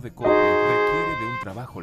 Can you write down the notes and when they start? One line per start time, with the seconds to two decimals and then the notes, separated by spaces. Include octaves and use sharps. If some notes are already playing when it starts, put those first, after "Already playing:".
0.24 D#4 F#4 G#4 C5 D#5